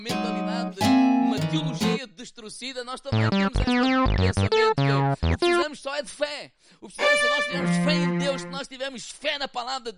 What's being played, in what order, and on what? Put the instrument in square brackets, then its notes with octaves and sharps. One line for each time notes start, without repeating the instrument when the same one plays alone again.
[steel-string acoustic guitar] F#3 G#3 D#4
A#3 C4 D5 E5 G#5
D#3 E3
F3 A3 B3 G#4 A#4 B4
[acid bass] A2
G3
G1
B3
C4
G#1
F#2
G2
A4
C#3
E2
F4
[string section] D5
F3